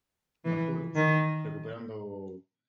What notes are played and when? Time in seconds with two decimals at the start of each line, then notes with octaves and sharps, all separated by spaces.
0.45 E3
0.96 D#3